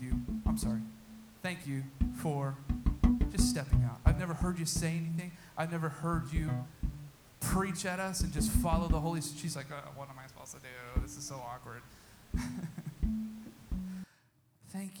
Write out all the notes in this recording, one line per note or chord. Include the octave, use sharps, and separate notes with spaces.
B3
A3
A3
A3
B3
B3
D4
B3
D4
B3
B2
D3
E3
E3
B2
D3
B2
D3
E3
F#3
A3
B3
F#3
D4
D4
B3
A3
F#3